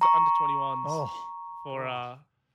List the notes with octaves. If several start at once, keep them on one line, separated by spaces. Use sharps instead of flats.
A#5 C#6